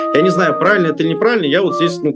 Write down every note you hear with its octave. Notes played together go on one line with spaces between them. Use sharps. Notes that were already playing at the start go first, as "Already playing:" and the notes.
Already playing: E4 D#5 D#6
A#4
C#4
G#4
F4
D5 D6
C#5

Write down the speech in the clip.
Я не знаю, правильно это или неправильно, я вот здесь, ну,